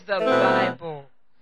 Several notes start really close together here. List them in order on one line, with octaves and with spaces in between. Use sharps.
A3 E3 C4 B3 B2